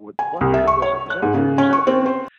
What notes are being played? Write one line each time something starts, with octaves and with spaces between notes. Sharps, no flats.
G#5
C2
E5
C#6
C#5
F#6
G#2
C#3
C#4
C#6
C4
C5